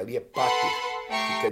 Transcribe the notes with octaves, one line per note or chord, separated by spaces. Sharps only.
A4 B4 F#5 B5 C6
A3 G4 G5 A#5 C#6 C7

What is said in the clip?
ali é pater, que quer